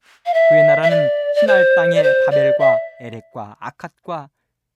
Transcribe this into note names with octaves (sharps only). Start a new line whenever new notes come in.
F5
E5
E5
D5
D5
C5
D5
C5
D5
E5